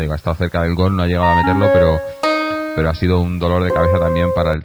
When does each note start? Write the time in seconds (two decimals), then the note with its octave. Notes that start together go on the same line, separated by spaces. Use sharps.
1.22 A#5
1.43 C#4
1.62 C#5
2.23 D#4
3.70 C5